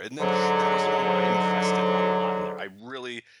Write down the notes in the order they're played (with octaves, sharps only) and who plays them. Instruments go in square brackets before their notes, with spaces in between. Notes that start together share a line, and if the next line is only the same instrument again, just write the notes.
[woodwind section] G#2 D3 F#3